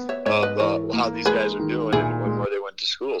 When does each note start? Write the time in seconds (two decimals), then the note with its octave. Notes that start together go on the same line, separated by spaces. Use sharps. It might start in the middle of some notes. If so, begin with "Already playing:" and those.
Already playing: B3
0.09 C#5 E5
0.26 G#2 C#5 E5
0.43 B4 D#5
0.59 E3 A#4 C#5
0.93 A#3
1.26 G#3 G#4 B4
1.59 D#3
1.93 A#2 E4 G#4
2.26 G#3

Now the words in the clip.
of uh, how these guys are doing and, and, where they went to school.